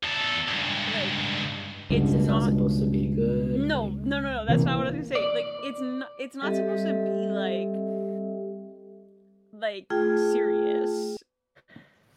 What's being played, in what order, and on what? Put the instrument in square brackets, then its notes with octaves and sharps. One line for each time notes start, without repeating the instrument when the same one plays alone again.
[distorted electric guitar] E2 A4
C#2 G2
[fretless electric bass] C#2 G2 B2
C3 E3 A#3
[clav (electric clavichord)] D5
[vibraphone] G3 C4 G4 A4 D#5 E5
A3 F4 G#4 G5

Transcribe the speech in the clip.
like it's, It's not, not supposed to be good. No, like- no, no, no. That's not what I was gonna say. Like it's not it's not supposed to be like like serious.